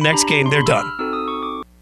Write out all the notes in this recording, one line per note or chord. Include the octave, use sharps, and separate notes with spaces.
B5
D4 G4 A#5
C6
B5
E6
F6
C4 D#4 F#4 A4 E6
D#6
C#6
D6